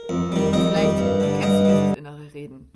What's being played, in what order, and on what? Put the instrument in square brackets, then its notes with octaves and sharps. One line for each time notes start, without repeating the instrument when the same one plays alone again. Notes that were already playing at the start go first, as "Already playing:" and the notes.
Already playing: [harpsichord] A#4
F2
D#3 G3
F2 D#5 G5
D#3 G3
G2
D3 G3
G2 D#5 G5
D3 G3